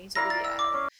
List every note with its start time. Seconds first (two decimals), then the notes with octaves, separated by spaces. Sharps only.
0.15 E4 A#4 D5 F5 A#6
0.30 A6
0.44 E6
0.59 D6
0.74 C#4